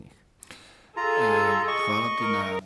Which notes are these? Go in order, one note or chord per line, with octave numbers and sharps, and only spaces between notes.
F4 G#4 A4 A#5
D#5 C#6
A#4